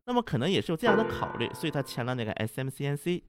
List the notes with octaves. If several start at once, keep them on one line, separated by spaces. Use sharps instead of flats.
C3 F3 A3 A#4 B4 F#6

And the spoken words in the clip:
那么可能也是有这样的考虑，所以他签了那个 SM CNC。